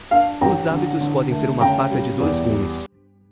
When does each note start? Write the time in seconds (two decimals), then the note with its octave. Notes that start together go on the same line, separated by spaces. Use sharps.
0.11 D4 F5
0.41 A1 G5 A#5
0.71 D3
1.01 D3
1.31 A3
1.61 C#3 G5 A#5
1.91 G3
2.20 E2
2.50 G3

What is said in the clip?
Os hábitos podem ser uma faca de dois gumes.